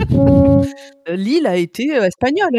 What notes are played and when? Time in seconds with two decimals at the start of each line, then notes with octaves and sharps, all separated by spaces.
0.14 C#4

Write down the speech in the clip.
Euh, Lille a été euh, espagnole.